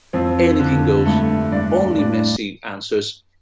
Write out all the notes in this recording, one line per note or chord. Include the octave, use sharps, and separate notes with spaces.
F2 C4
D3
G2 A3 A4
G2 D4 D5
A2 D4 D5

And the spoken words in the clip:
anything goes, only messy answers,